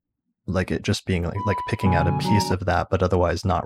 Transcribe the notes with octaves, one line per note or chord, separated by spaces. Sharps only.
B5
F#2 B2 D3 G#5
F#3 D4 A#5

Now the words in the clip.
like it just being like, like picking out a piece of that, but otherwise not